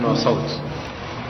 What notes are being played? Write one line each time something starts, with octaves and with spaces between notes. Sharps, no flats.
D3 A#3 C4 E4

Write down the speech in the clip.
وصوت.